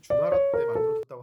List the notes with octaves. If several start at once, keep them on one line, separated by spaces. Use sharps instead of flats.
D5
C#5
A#4
A4